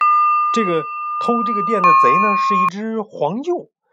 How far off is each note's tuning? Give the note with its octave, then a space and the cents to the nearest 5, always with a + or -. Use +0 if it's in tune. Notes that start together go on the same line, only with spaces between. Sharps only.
D6 +45
C#6 -45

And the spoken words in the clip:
这个偷这个店的贼呢，是一只黄鼬，